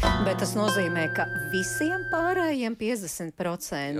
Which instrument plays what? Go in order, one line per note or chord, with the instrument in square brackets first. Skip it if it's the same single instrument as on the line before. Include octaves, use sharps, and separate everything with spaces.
[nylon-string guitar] A#2 F#3 [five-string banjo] A3 B3 B5
[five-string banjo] C5 [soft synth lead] G6